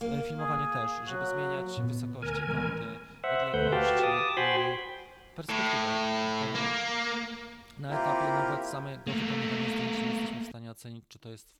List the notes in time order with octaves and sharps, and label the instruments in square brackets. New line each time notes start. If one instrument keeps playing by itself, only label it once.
[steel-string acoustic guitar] A#3
[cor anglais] G#4
[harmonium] F#3 [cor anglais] F#4
[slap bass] A#2 B3
[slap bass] D2 [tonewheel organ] A#4 G#5
[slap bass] E3 G#3 B3
A1
[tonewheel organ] C5 E5 F#5
D2 A3 B4 C5 F#5 G6
F#4 G4 B4 F5 G5 A5
A5 D6 D#6
F#4 C5 G5 G#5 B5 C6
[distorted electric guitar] A2
A#3
[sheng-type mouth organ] A#3 C4 E4 F4 G4 A#4
[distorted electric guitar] A3 A#3